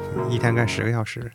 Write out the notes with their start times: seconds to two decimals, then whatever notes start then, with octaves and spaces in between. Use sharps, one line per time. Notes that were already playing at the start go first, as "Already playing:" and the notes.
Already playing: F#1 A#4
0.16 F#2 C#3 F#3
0.45 F#1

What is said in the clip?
一天干十个小时。